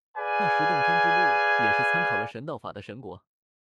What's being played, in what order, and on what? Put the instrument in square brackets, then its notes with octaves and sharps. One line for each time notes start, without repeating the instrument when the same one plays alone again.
[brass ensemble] G#4 B4 D5 F5 G#5